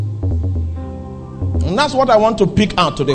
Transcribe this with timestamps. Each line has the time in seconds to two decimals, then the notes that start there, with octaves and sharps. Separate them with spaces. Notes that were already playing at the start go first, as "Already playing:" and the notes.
Already playing: G#2
0.23 F#2
0.31 E2
0.43 F#2
0.55 E2
1.42 F#2
1.54 E2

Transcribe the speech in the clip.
And that's what I want to pick out today.